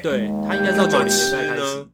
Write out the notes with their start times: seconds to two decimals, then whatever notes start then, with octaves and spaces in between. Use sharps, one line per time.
0.12 D#2 G#3
0.52 G4 G6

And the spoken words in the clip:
对，他应该是到九零年代开始。